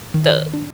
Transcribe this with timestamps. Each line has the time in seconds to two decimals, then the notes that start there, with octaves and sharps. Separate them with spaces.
0.14 D#3
0.53 D4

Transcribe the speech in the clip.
的。